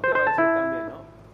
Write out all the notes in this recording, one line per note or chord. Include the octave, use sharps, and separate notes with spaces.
C5
C5
A5
E4